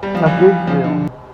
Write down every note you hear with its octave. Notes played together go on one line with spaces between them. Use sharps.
G3
F3
E3
F3
F3
D3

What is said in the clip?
of Israel.